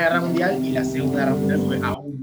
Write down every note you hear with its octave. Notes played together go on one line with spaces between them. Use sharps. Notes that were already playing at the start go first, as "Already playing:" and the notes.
C3
D#3
C3
C3
C2
C3
D3
G3
D3
G2
G2